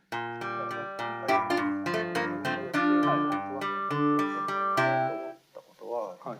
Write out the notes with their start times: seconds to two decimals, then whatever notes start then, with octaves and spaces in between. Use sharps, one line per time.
0.12 A#2
0.41 G3
0.71 G3
0.99 A#2
1.28 G2 E4 G4
1.50 D4 F4
1.57 G2
1.86 F3
1.94 A3
2.15 G2 A#3
2.45 F3 A3 C4
2.73 F3 D4 F4
3.03 D3
3.32 G2
3.61 G3
3.90 D3
4.19 G3
4.48 G3
4.77 C3 E4 G4